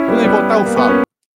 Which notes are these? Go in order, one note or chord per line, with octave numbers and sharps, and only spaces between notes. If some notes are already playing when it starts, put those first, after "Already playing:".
Already playing: C#4 E4
G3 B3
G3 B3
A#3
B3
A#3 C#4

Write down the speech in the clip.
Quando ele voltar, eu falo.